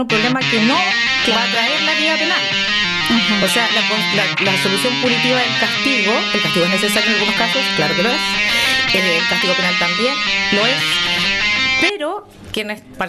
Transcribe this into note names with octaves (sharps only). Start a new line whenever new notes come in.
D#3
C#3
D#3
G3
A#3
C4
F3
G3
A#3
F3
G3
G#3
G3
G3
G#3
F3
D#3
F3
D#3
F3
G#3
G3
F3
D#3
C#3
C#3
D#3
C#3
C3
C4
A#3
G#3
A#3
G#3
G3
F3
G3
G#3
A#3
C4
A#3
G#3
A#3
C4
G#3
G3
D#3
D#3
F3
F3
F3
G3
G#3
C4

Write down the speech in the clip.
a un problema que no va a traer la vía penal. O sea, la- la solución punitiva del castigo, el castigo es necesario en algunos casos, claro que lo es, eh, el castigo penal también lo es, pero quienes